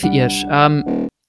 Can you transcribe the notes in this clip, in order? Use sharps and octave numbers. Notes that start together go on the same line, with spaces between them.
C2 G3 D4 F#5
D#1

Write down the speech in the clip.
vir eers. Ehm um,